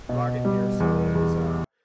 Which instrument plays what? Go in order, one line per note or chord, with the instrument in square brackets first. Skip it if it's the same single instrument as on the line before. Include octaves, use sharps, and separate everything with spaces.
[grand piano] B2
G3
E2
E2